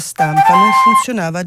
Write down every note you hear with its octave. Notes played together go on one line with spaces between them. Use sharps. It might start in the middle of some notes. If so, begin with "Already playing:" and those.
G5
G5
A5
C6